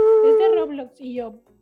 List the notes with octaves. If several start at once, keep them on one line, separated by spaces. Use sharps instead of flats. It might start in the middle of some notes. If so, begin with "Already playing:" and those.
Already playing: A4